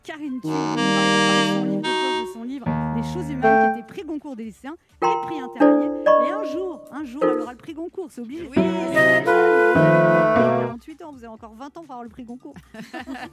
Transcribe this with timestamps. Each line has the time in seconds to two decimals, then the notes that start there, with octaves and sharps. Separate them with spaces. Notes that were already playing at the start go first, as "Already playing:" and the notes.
0.44 F#2 D#3
0.76 G3 A#3
1.84 D#4 F#4
2.66 D#2
3.43 A3 G5
5.02 F4 A#4 G5 A#5 C6
5.60 D4 E4 A4 C5 D5
6.06 D5 D#5 B5 C#6
7.21 D#4 F4 A4 A#4 C5
8.56 F#3 E4
8.95 C3 D#5
9.26 F4 A4 B4
9.75 D#3 F3 A3
10.36 B2 A#3